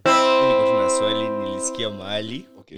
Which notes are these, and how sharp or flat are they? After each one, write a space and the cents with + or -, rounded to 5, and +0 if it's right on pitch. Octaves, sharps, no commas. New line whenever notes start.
C4 +0 E4 -10